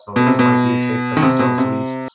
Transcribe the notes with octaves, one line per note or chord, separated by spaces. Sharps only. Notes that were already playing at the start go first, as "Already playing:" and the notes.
B2
C3
B2
D#3
C3
B2
C3